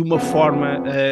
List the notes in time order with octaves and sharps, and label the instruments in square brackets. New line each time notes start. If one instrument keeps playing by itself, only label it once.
[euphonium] F2 [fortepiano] C#3 B3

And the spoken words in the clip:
uma forma